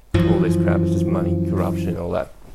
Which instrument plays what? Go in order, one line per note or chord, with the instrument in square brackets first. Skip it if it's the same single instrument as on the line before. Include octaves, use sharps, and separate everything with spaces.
[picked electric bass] F#2 E3 F3